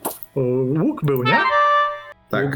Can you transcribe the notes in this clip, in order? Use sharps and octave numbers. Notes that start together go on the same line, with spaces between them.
A4
A#5
G4
C6
D5